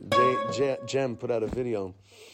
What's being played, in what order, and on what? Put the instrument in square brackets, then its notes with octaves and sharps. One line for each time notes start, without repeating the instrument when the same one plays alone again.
[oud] C#5